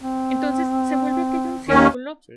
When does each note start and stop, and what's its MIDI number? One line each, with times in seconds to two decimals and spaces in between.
0.02 1.73 60
1.69 1.87 39
1.69 1.87 51
1.69 1.87 61